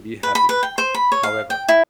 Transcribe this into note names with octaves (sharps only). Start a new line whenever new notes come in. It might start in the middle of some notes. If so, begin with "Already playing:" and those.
B4
B5
B4
G5
C5
B5
C#5
F5
G5
E4